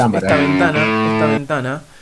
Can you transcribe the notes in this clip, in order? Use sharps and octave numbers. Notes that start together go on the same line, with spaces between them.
F#2
A2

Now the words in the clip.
esta ventana. Esta ventana